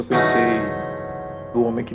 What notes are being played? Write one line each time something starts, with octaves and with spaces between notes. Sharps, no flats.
E2 C#3 F#3 A3 D#4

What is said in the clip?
eu pensei do homem que